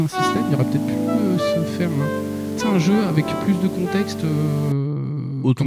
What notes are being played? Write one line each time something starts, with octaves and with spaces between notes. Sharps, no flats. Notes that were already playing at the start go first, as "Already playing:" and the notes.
A2 E3 B3 D4 F#4
E5
G2 D3 A3 D5
C5
G1 G2 F#3 A3 C4 B4
G4
E4
G2 D3 A3 G4